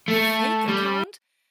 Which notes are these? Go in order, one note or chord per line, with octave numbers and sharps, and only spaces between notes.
A3
G3